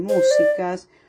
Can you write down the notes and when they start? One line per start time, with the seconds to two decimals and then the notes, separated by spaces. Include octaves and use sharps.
0.09 C5
0.31 D5